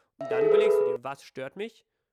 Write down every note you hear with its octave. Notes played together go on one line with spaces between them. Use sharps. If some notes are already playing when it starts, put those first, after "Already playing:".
E5
A4
G#4
B4